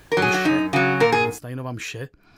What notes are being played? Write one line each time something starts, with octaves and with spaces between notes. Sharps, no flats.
A#4
F#3
G#4
F#4
F#2 D#4
C#3 F#3 F#4
A#2 A#4
G#4